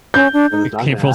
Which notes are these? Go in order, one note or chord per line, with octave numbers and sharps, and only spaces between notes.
C#4 G6
D4
D#4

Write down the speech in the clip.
It came full happen.